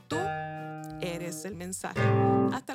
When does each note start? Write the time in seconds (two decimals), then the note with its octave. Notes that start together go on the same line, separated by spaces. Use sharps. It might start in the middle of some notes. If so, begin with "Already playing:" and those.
0.12 D#3
1.96 A2 C3 G3